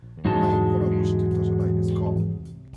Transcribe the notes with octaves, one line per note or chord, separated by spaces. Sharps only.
E2 G#2 F#3 G#3 A5